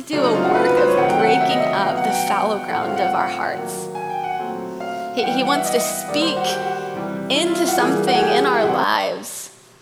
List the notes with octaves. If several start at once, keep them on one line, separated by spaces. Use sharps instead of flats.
C#3 F#3 A3 C4 D4
D#4
F4
F#4
B4
B4
C5
C#5
C3 D#3 F#3 A3 F#5
G5
F#5
F#5
E5
D#5
E5
B2 F#3 B3 F5
F#5
G5
G5
A2 F3 A3 C4 F#5
F5
F#5
D#3 F#3 A#3
G#5
G5
F#5
A#2 F#3 A3 C4
F5
F#5
E3 G3 B3 G5
G5
F#5
E5
D#5
D#3 G3 A#3 D5
C5
F#4
G4
F#4
C3 E3 G3
E4
F4
F#4
E3 G3 A#3 G#4
F#4
G#4
G4
E4
C3 E3 A3 C4 F#4